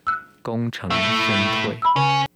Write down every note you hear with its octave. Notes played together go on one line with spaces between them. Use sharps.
E6 F#6
A3 E4
B5 E6
C#3 C#4